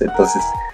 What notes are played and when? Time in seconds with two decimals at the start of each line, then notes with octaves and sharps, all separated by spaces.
0.08 F#5
0.14 A#4
0.21 G5
0.27 G#5